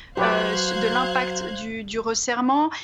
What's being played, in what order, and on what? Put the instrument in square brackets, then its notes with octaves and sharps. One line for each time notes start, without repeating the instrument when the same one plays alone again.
[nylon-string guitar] F#3 [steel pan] G4 B4 D5 [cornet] C5 [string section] F5 F#6 G#6